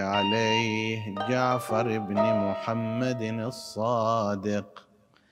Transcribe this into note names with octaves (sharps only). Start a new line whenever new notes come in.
A#5
D#5 G5
D5
F#4 G5
D#5 E5 A#5 D#6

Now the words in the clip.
عليه جعفر بن محمد الصادق